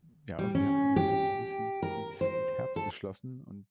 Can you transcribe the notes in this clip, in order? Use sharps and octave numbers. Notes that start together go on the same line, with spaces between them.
G3
C#4
G4
A#4
C5
A4